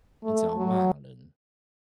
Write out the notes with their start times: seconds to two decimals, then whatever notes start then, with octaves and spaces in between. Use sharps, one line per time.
0.24 A3
0.57 F#3